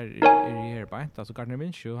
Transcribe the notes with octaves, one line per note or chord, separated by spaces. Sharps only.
D#4 A#4 C#5 G#5